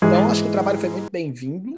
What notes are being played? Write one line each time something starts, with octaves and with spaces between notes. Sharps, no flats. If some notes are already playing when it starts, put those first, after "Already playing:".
G#2 E3 G#3 G#4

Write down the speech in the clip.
Então, acho que o trabalho foi muito bem-vindo.